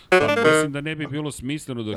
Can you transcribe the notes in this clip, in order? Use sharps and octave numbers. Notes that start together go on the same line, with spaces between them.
F#3
D3
D4
A#3
D#3